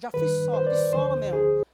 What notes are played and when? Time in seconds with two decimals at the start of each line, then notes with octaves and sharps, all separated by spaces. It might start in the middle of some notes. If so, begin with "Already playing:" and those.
0.14 G2 D#3 B4
0.53 C5
0.67 D5
0.93 D2 D3 F3 C5
1.33 G#4